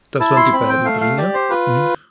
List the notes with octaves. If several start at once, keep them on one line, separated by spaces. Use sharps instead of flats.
E4 A5
C6
C4 B5
G5
A3 F5
F5
G4 D5
C5
F4 B4